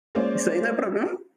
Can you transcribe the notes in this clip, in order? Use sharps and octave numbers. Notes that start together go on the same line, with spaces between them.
G#3 A#3 C#4 C5 D5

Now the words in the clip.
Isso aí não é problema.